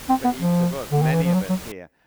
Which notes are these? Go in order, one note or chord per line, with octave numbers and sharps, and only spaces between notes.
C4
B3
F3
D3
D#3
E3
F3
F#3
F#3